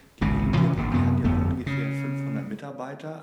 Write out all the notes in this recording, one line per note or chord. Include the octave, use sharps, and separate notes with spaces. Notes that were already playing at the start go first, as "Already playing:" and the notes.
G#1 C#2 C3
C3 E3 F3 C#4
G#1 D#2 D3
F#2 C3 B3
G1 F2 A3 B3
C#3